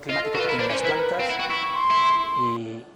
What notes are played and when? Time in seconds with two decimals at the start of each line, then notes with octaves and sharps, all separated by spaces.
0.09 F4 D#5
0.24 A4
0.35 F#4
0.39 F4 B4
0.49 E4 A#4
0.59 D4 C5
0.70 C#4 C5
0.79 B4
0.84 E4
0.89 A#4
0.99 B4
1.14 F5
1.19 C4
1.30 E4 F#5
1.39 F#4 G5
1.49 E4 C#6
1.60 C#6
1.75 C6
1.90 E4
2.19 C6